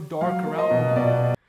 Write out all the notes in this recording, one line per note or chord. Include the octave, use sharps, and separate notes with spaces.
F#3 F5
A#3
D#5
B2
B2 D5